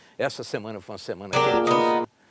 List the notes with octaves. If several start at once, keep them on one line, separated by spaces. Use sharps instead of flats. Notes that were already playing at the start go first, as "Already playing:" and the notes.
F#3 D4 G4 G#4 A#4
A#3 F4 G#4
B3 D#4